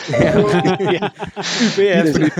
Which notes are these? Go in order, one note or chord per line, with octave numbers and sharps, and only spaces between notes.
D5
D#5
G#4
C6
G5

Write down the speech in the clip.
Ja, ja. UPF.